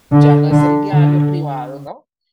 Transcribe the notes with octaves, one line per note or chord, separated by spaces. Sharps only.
D3
D3
D3